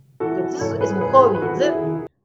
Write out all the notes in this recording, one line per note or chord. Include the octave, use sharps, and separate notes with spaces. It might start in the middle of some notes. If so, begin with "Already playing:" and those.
A2 E3 F#4 A4
G#2 E3 A4 C#5
G#4 B4
G#2 E3 G#4 B4
B4
E2 D#3 F#4 A4
E4 G#4
D#3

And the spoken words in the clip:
Entonces es un hobby. Entonces,